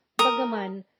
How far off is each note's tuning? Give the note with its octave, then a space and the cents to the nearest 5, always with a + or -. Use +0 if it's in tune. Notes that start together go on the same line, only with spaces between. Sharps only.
A#4 +0 D#6 +0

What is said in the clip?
Bagaman,